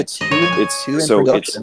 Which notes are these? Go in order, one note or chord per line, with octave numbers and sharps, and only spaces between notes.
D#5
C#5
G#5
G#5